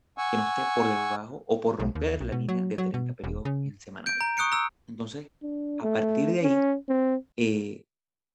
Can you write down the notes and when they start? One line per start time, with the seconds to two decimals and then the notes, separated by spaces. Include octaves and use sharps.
0.18 F#5 G#5 C#6 E6
1.79 B1
1.95 D#2
2.21 B1
2.32 B2
2.49 F#3
2.78 F#3
2.94 B2
3.24 E1
3.45 C#3
4.06 G6 D7
4.21 A#5
4.37 C#6 D#6 F#6 C#7 D7
4.52 A#5 E6
5.43 D4
5.83 A3
6.42 C#4
6.88 C4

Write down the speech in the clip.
que no esté por debajo o por romper la línea de 30 periodos en semanal. Entonces, a partir de ahí, eh,